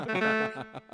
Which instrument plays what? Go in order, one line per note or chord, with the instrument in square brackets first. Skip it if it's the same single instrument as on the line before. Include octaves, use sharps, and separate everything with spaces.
[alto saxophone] A3
F#3
A3